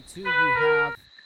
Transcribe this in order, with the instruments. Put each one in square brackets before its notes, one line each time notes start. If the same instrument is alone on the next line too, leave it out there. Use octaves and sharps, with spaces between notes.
[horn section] B4
A#4